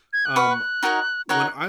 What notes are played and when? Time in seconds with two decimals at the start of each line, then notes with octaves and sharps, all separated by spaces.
0.13 G#6
0.25 F#6
0.36 B4 F#5 C#6 F6
0.51 F#6
0.83 D#4 F#4 A#4 C#5
1.29 D#4 F#4 A#4 C#5 F#6